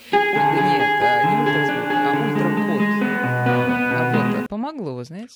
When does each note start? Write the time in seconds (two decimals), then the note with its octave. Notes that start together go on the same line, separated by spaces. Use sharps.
0.13 G#4
0.36 D3
0.57 G#4
0.80 G#4
1.02 G#4
1.24 D3
1.46 G#4
1.69 D4
1.90 G#4
2.14 D3
2.35 G#3
2.57 G#3
2.80 G#3
3.01 B3
3.24 B2
3.46 B3
3.69 B3
3.91 B2
4.14 G#3